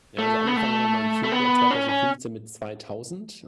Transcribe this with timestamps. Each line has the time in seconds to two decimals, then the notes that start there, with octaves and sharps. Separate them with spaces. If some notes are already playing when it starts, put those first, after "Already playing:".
0.19 A3
0.47 B3
0.56 A3
1.24 A3
1.32 B3
1.70 C#4
1.89 C#4